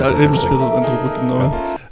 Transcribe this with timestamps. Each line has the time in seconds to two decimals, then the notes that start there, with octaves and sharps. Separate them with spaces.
0.08 A#4
0.13 C3 E3 A3 C4 A4
0.37 A#4
0.60 E5
0.82 A#3 D#4 G#4
1.52 A#3 C#4 F4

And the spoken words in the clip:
Da reden wir später dann drüber, genau. Ja.